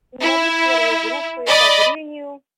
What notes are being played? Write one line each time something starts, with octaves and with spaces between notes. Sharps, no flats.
E4
D5 D#5 B5